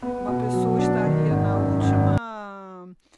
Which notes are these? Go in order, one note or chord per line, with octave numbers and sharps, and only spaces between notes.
B3
B2
F#3
D4
D#3
G#1
F#2
G#1